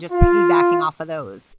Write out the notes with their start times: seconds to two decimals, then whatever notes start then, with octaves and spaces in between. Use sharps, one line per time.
0.12 F4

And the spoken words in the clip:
just piggybacking off of those.